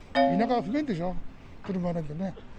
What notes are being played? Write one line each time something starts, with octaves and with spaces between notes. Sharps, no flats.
C4 C#5 F5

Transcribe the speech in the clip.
田舎は不便でしょ。車なんでね。